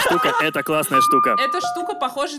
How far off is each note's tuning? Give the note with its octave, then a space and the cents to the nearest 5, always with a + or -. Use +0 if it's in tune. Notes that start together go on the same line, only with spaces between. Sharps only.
D#6 +15
D6 +35
F5 +35